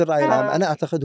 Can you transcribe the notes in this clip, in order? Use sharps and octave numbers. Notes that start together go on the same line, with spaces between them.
D#4
A3
G#3